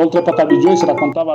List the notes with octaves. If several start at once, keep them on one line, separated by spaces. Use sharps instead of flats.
A5
A#4
F4
G#5
A5
G4